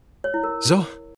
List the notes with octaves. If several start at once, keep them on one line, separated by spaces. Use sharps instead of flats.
C#5
E4
A#4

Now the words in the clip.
So,